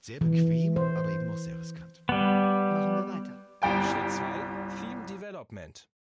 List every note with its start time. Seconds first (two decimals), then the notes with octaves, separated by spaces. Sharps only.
0.21 E3
0.76 C5
2.09 G3 B3
3.62 G1 C2 G3 G5 G#5